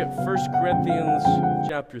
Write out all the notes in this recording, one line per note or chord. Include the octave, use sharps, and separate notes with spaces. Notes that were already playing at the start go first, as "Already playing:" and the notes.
Already playing: C#3 F#3 B3 F#5
C#3 F#3 B3 F5
G5
F#5
D3 F3 G#3 C4 G5
F5
F#5
D3 F3 G#3 C4 G5
F#5